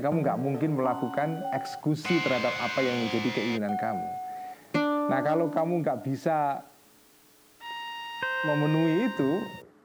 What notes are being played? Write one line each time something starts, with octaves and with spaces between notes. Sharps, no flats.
D3 F3
A4 D#5 E5
C#4 F#5 A5 A#5 C6
C#5 G5
C5 F#5
F#5
D4 D5
A#5
C5